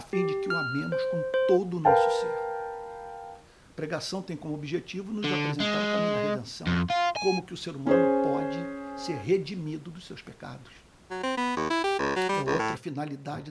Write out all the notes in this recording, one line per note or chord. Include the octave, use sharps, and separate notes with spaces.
G4
F6
C5
C5
A#4 B4 F5 G5 A5
D3
G#3
F2
F4
G#5
C#4 G#4 C5
F#3
C4
B3
D#2
E4
G4
C#2
F#3
G3
C#2
A2